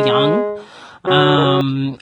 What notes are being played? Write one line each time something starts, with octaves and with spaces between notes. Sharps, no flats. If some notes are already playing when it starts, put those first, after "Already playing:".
Already playing: G#3
F#3
D#3
F#3